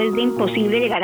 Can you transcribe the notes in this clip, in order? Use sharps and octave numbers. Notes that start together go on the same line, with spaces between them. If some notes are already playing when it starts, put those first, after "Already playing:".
Already playing: F#3 D#6
A#3
A#2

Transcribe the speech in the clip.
es de imposible llegar